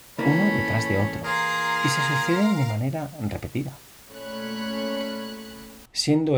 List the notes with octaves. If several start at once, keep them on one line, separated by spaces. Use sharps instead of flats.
E3 A3 A#3 C#4 B5
G#4 A#4 F5 A#5 C6
A#2 A3 C#4 C#5 B5 F#6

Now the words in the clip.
uno detrás de otro, y se suceden de manera repetida. Siendo